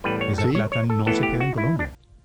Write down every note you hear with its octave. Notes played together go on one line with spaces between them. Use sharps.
A1 A2 G3 B3 B4
C#5
A4
C#5
C#5
A4
A1 A2 E3 B3 A4
G4
F#4
E4
D4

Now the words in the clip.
esa Sí. plata no se queda en Colombia.